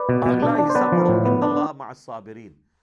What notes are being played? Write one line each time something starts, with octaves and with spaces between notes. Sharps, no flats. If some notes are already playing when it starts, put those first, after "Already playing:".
Already playing: B4 D5
B2
B2
D4
D4
C5
B3 B4 D5
F3
A2
B3
D4